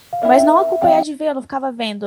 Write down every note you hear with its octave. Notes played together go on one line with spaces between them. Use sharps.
F5
C4 E4 A#4 D5 E5
F3 C4 G4 D5 F5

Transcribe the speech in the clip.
Mas não acompanhar de ver, eu não ficava vendo.